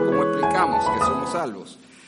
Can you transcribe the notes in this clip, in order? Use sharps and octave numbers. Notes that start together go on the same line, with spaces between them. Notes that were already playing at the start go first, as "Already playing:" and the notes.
Already playing: E3 G#3 B3 B4
C#5
G#5
G#5
A5
B5
D#6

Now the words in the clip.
¿Cómo explicamos que somos salvos?